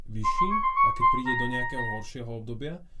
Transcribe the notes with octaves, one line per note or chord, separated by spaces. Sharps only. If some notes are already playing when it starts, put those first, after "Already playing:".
C6
C6
C#6
C6
C#6
C6
A#5
A#5
A#5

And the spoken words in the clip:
vyšší a keď príde do nejakého horšieho obdobia,